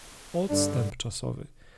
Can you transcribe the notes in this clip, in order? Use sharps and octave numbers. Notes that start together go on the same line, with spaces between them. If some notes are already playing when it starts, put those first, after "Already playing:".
G2 D3 D4